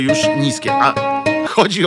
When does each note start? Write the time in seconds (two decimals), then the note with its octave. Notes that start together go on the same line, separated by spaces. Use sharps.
0.09 D#4
0.23 D#4
0.68 C#4
0.97 C#4
1.26 D#4